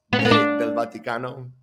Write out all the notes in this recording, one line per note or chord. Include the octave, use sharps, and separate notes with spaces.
B3
C#4
B3
D4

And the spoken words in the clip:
de- del Vaticano